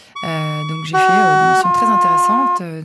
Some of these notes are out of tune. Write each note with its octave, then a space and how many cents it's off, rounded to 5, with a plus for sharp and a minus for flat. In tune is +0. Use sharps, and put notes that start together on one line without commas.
C#6 +35
F#4 +30
F4 +30